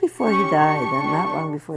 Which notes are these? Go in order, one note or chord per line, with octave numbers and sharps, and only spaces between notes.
C#4 G4 C#6
D4 G4 C#6
D4 G4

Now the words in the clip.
before he died, not long before